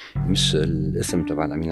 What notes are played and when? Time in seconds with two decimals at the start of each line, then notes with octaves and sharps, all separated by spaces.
0.15 F#1
1.09 D4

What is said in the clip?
مش الاسم تبع الأمين